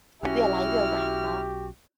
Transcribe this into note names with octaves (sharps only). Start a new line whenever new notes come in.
B1 F3 C#4 E4 F#4 G4 F6